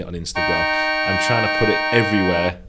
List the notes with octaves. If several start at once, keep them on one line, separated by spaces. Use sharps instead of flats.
D#4 G5 A#5 C#6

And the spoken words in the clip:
it on Instagram. I'm trying to put it everywhere.